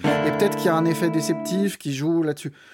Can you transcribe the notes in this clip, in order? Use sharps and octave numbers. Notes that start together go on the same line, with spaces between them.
D3 A3 A#3 D4 E4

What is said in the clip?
Et peut-être qu'il y a un effet déceptif qui joue là-dessus.